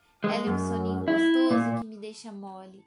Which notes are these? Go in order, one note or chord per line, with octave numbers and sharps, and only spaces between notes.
G#3
F#2
E4
A#2